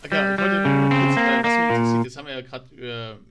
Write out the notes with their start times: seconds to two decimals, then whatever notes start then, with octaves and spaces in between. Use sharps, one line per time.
0.12 G3
0.38 G3
0.65 C#3
0.91 C4
1.17 A#3
1.44 A#3
1.70 A#2